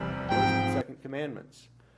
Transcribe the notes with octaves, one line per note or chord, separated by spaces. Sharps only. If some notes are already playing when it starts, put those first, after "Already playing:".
Already playing: F1 E2 C3 G3 C4
G#2 F3 C4 G5